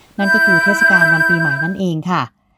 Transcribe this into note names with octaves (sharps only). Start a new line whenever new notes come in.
E4 G6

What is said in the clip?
นั่นก็คือเทศกาลวันปีใหม่นั่นเองค่ะ